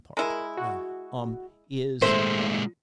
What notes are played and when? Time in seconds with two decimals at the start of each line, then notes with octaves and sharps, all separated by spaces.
0.17 G#3 E4 A#4
0.57 F#4
2.02 G#1 A#2 G#3 A3 C5 E5